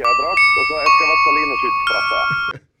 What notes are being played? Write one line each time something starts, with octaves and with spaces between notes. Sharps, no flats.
D6
C#7
C#6
F6